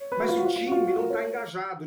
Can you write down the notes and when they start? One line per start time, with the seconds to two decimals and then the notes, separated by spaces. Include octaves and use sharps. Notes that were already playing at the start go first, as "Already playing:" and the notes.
Already playing: C#5
0.12 B4
0.20 F#4
0.29 F4
0.37 F#4
0.45 F4
0.56 F4
0.67 F#4
0.72 F4
0.77 F#4
0.87 F#4
0.99 A#4
1.10 C#5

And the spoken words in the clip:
mas o time não está engajado,